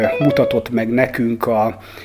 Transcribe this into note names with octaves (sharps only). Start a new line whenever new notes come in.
E5
B4
E5
C#5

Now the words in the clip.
mutatott meg nekünk a,